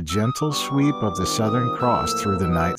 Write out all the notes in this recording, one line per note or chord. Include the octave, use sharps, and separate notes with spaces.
E6
D#6
D6
B2 G3 B3 D4 C#6
D6
D#3 G3 C4 F4
D#6
A2 F3 A#3 E6
B2 F#3 B3 D#4 E6
D#6
E6